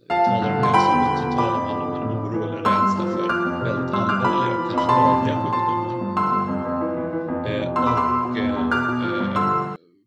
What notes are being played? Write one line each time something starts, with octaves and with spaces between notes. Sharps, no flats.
F3 F5 A5
G2
D3
G2 C6
F3 G5 B5
E2
D3
E2
F3 B5 D6
F2
D3
F2
A2
A2
E3
E3
G2 C6 E6
G2
F3
F3
F3 D6 F6
F2
C3
F2
G2 C6 E6
G2 D6 F6
F3 B5 D6
F3
E3
F2 B5
C3 A5 C6
F2
A2
A2
F3 A5 C6
F3
F3
G2
D3 C6 E6
G2
F2
F2
E3
E3
E3
F2
C3
F2
E2 C6 E6
B5 D6
E2 C6 E6
B2
B2
E2
E2
B2 D6 F6
B2
F3
G2
D3 C6 E6